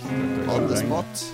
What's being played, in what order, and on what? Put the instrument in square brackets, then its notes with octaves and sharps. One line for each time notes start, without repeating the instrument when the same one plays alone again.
[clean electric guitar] F2 G#3 [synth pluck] C#3 C4
[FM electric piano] D2 [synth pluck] C#4 F#4 D5